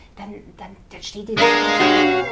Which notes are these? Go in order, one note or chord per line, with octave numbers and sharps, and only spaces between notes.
G#3 B3 D4 A#4 F5
B2 F#4 G4 C#5